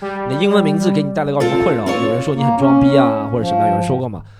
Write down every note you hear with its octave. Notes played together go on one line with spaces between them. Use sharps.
G3
C4 F4 A4
C4 F4 C#5
A#3
C#4
F3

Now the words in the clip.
你的英文名字给你带来个什么困扰？有人说你很装逼啊，或者什么样？有人说过吗？